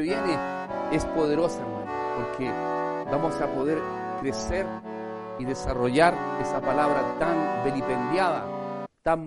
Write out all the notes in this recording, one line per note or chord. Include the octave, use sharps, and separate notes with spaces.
C#3 F#3 C#4 F#4
B2 G3 C#4 E4
A2 G3 B3
B2 A3 D4 F#4
E3 B3 D4 F#4
C#3 G3 B3 E4
A2 F#3 B3 F#4
A2 F#3 A3
A2 F#3 A3
D3 F#3 B3
C#3 G3 D4 F#4
B2 F#3 B3 D4 F#4
E3 G3 B3 F#4
D3 G3 D4 F#4
C#3 G3 B3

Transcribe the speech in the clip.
viene es poderosa, hermano, porque vamos a poder crecer y desarrollar esa palabra tan vilipendiada, tan